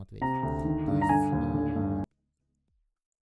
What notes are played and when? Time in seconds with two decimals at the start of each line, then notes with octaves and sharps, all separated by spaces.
0.21 C3 A#5
0.43 D2
0.65 D#3
0.88 G2
1.01 A#5
1.09 D3 G#5
1.32 D#2
1.54 D3
1.76 G2